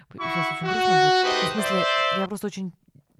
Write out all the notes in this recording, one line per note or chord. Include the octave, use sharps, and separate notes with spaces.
E4 F#4 C#6
F#4
A3 D#4 G4 B4 C5 D#5
C5 D5 E5